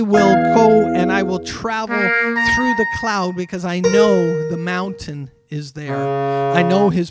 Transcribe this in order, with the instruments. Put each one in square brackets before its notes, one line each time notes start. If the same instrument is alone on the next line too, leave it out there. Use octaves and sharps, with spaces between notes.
[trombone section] E2 [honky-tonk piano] F5 G#6
[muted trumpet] A#3
A#5
[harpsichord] A#4
[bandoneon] C#3